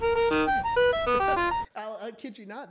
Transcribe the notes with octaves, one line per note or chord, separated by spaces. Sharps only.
A#4
A#4
D#3
G5
A#5
B4
E5
B3
G4
F4
A#5